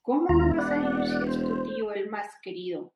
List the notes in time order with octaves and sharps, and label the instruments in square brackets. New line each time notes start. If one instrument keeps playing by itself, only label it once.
[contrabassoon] E1 [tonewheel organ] D#2 F4 A#5
[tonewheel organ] D5 F#5
C5